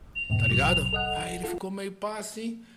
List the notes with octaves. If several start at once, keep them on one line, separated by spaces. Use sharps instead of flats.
F7
E2 G#2 B2
A#1 F#3
A4 D#5 F#5
F4 A4